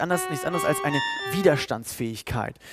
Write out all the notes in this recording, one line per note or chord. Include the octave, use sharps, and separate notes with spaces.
F#4
G4 C#6
A#5 A6
G4